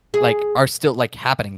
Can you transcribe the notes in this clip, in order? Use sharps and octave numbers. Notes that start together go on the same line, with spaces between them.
G#4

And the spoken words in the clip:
like are still like happening.